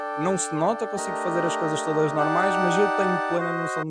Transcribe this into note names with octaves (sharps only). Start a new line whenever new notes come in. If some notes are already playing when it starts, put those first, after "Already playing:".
Already playing: D4 A4 D5 G5
A3 D4 G4 A#4 D#5
D#4 G4 D5 F#5 A5
F#4 C5 D#5